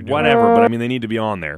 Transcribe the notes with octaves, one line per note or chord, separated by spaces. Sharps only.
A#3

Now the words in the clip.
doing. Whatever, but I mean, they need to be on there.